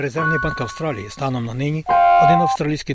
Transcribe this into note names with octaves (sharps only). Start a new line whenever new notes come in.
C#6 F#6
F5 G5 C6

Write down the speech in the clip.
Резервний банк Австралії, станом на нині один австралійський